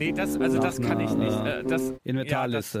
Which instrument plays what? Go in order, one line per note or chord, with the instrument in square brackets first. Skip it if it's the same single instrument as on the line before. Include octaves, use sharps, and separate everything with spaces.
[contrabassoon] D2
C3
G2
A1
B2
C3